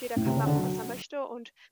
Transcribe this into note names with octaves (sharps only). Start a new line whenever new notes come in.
A2
C3
C#3
D3
F#3